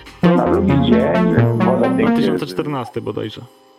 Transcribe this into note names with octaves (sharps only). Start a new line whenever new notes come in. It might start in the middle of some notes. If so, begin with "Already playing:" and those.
F3
F2
C#3
A3
A3
A#2
F#3
C4
A#3